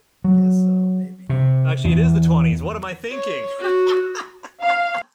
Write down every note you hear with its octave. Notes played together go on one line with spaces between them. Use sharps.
F#3
C3
E2
C#5
F#4
F5